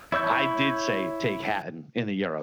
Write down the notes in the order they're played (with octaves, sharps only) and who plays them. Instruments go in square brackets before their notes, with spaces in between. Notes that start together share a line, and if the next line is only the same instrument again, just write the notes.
[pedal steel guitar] E4 C#5 E6 G6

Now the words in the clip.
I did say take Hatton in the Euro.